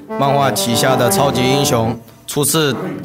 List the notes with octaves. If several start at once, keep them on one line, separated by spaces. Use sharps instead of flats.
A3
A3
G#2
G3
D3
G3
G3
F2
G3
D3
F2
F2